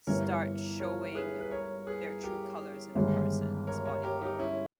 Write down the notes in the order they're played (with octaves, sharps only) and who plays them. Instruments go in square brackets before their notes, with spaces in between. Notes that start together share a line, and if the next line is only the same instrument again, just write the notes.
[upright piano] G1 G2 E3 [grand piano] A#4 C#5
[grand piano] A#4 C#5
G#4 B4
B4
A#4 C#5
G#4 B4
G4 A#4
[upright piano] G1 G2 D#3 G#3
[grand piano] A#4 C#5
A#4 C#5
G4 A#4
D#4 G4
C#4 E4